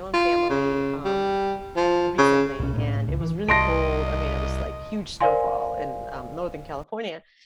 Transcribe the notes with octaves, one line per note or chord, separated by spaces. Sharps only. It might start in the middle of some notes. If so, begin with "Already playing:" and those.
F4
C#3
G3
F3
C#3
C2 B2 D#3 C#4
A2 C#4 D4
A2
C#2
E3
C2 D#5 A5 C6 A#6 D7
A#4 C5 D5 F5 G#5 C6